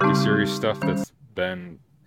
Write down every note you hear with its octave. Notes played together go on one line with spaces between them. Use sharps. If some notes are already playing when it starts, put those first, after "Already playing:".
C#3 G3 C4 D#4 G4
D#3 G3 C#4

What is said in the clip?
docu series stuff that's been